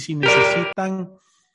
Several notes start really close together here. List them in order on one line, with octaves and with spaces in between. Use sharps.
G4 A#4 D5